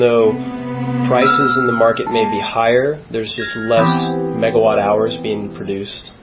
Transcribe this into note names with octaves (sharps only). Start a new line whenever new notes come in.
C3 A3 B3
E6 F6
G#3 A#3 A5
F6 G#6 A#6
E3 B3 C4 G4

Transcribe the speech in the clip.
though prices in the market may be higher, there's just less megawatt hours being produced